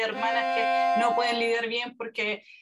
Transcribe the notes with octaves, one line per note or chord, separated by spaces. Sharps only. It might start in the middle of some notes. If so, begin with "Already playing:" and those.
C4 F5